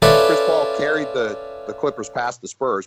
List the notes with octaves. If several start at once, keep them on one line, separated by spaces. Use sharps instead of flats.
C#4 F4 A4 B4 D5 E5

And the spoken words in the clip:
Chris Paul carried the, the Clippers past the Spurs.